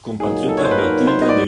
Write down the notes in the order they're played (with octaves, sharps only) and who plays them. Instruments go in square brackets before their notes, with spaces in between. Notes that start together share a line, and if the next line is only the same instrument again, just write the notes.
[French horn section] A#2 F#3 A#3 D#4 [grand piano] G#4
[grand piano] A4
C#5
C5
B4
A#4
C5
D#5
D5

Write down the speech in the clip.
compatriotas lo tildan de